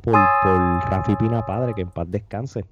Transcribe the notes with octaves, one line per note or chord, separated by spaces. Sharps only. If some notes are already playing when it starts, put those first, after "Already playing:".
C#5 G#5 C6 D#6 E6 A6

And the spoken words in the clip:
por, por Rafi Pina Padre, que en paz descanse.